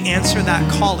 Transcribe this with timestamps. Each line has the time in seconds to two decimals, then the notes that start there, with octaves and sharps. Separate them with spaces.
0.24 G2 D#4
0.42 G2
0.48 D4
0.60 D#3
0.72 D4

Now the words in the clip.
answer that call